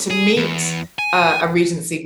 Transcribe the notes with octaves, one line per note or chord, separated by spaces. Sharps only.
G#4
E2
G#5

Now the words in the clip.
to meet uh, a Regency